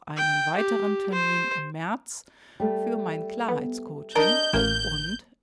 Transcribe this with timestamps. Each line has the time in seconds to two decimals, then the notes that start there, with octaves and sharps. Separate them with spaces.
0.16 G5
0.57 G4
1.12 C5
2.60 G3 A3
3.48 B3
4.15 D4 A#4 D#5 G6
4.53 A1 A#3